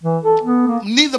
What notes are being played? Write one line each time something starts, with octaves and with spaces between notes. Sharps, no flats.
E3
A4
B3
A#3